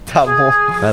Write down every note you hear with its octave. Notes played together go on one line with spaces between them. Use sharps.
G#4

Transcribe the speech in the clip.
tá bom. Vai